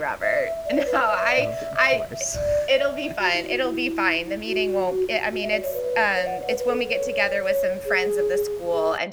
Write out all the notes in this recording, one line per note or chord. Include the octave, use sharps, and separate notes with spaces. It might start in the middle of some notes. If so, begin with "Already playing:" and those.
E5
D5
C#5
B4
E5
E5
D5
E5
D5
E5
F#4
E4
F#4
E4
F#4
F#4
E5
D5
C#5
B4
C#5
F#5
B4
B4
A4
B4
C#5
C#5
G#4
G#4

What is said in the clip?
Robert. No, I, I, it'll be fun. It'll be fine. The meeting won't. It, I mean, it's um, it's when we get together with some friends of the school and